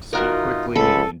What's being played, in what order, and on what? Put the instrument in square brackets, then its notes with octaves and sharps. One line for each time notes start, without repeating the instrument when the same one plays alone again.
[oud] E2 F#4 A#4 [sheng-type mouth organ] D#4 F4
[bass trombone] C#2 [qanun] A4 [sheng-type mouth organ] B5